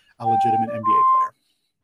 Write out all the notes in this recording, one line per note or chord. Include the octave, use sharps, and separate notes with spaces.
G5
D5
C6